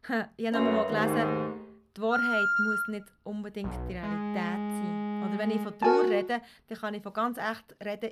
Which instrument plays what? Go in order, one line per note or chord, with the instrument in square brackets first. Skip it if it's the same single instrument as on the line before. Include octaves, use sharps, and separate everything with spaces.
[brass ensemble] F#2 C#3 [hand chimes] B4 E5 C6
[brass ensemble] D#2 G#2 [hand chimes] A3 G4
[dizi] F6
[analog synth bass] B1
G#3
[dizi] F#4 [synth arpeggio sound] A#4 G#5 A5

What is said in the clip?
ich habe mal gelesen, die Wahrheit muss nicht unbedingt die Realität sein. Oder wenn ich von Trauer rede, dann kann ich von ganz echt reden.